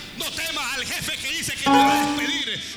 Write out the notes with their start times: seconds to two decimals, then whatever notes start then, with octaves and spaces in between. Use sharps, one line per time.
1.66 C#4
1.74 B4
1.81 D5
1.88 D4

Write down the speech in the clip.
No temas al jefe que dice que te va a despedir